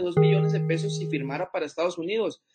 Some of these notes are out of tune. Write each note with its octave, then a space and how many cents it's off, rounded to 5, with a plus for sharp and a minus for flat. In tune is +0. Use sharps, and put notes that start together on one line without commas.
D#3 +15 G#4 +0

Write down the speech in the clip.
dos millones de pesos si firmara para Estados Unidos?